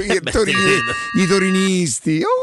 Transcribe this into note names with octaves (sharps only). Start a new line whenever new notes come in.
D6 G#6 A#6 F7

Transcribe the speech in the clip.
I, Eh beh, tori- te credo. i torinisti.